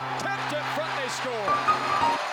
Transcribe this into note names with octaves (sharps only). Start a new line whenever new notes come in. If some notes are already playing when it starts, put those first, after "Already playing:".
Already playing: C3
D6
D#6
D6
A#5